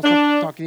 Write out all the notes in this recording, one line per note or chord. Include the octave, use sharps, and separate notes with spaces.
D4